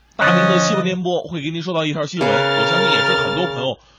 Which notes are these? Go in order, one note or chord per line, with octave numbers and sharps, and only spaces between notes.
D3 F3 C#4 D#5 F#6 A6
C#3 A#4 B4 F6 A6